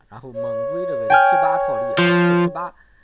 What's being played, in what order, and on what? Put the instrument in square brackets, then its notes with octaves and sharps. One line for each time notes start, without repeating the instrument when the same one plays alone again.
[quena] C#5
[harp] G5 G#5 F6
[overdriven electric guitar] F3